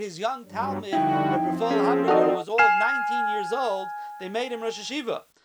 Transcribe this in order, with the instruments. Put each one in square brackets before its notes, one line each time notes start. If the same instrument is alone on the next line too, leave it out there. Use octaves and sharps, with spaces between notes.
[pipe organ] G2 F#3 G3
[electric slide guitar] F2 D#4 E4 [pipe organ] D3 G3 F#4 [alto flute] G5
[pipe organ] F3 C4
[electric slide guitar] C#4 [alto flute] G#4
[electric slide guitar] D#4 A#4 [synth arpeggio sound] F#4 A4 D#5 [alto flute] D5
[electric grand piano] G#5 F6 C7 E7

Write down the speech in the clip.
his young Talmud, Reb Rafal Hamburger, who was all of 19 years old, they made him Rosh Hashiva.